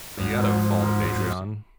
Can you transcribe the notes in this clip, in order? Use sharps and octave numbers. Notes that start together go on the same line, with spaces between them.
G#1
G#2 F3
G#1
G#2 F3
G#1